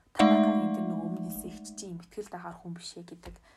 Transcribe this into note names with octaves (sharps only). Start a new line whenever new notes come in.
G#3 A3 D#4 D5 E5 F#5